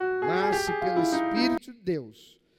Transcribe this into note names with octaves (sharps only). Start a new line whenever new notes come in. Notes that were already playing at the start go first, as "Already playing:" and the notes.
Already playing: F#4
G#4
G4
G#4
G4
G#4
F4
E4
D#4
D#4
E4